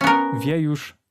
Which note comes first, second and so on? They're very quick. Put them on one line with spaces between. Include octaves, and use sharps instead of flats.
C#4 B3 A#4